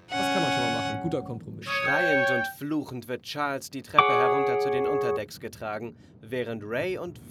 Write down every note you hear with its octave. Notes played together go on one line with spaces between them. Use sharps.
C#4 F#5
C#5 D#6
G5
G#4 C#5 F#5 D6